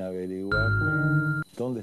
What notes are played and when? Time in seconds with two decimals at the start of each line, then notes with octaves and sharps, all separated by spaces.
0.52 G#1 F6
0.81 D3 D#3